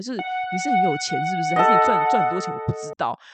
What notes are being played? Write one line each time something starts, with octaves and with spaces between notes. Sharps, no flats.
F#5
A4 D#5